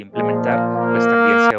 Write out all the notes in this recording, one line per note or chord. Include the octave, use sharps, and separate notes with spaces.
A#2 F3 G#3
A#3
A#3